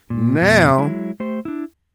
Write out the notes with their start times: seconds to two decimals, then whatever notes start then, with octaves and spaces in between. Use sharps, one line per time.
0.10 A#2
0.41 F2 B2
0.78 F#3 G#3 E4
1.20 A3 G4 C5
1.45 D4 E4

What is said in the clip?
Now